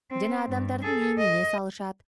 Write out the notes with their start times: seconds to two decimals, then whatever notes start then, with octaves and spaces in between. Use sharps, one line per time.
0.11 C4
0.48 G2
0.83 G#4 A4
1.18 D#5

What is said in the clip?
жана адамдардын ийнине салышат.